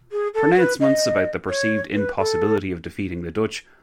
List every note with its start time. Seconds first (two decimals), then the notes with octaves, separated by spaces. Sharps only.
0.11 G#4
0.34 A4
0.56 B4
0.80 D#5
1.48 C#5
1.94 B4
2.17 A4